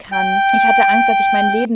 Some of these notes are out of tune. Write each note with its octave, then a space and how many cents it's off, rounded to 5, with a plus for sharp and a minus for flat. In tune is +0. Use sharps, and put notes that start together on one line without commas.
G5 +0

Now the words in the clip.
kann. Ich hatte Angst, dass ich mein Leben